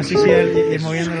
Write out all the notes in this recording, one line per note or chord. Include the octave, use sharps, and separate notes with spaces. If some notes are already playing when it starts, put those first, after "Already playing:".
Already playing: F#2 C#3 G#3
G#4
B4
A4
A4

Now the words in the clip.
Ah, sí, sí, el, el Es moviéndolo.